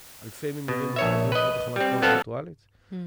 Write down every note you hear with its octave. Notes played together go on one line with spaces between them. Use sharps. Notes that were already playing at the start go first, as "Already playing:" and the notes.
B2
A#1 C#5 E5
B4 D#5
G3 C4
F#3 B3 C4 A4 F5